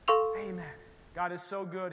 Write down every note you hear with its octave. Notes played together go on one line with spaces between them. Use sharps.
A4 F5 C6 C#6 E6 F7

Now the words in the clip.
Amen. God is so good.